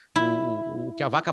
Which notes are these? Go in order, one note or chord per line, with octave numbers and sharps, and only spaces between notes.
E4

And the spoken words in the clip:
O, o, o que a vaca